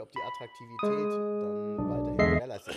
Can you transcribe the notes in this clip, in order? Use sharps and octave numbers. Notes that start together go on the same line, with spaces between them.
B5
G#3 D#6
B1 D4
E2 D3 G#3 D#5 E5 C7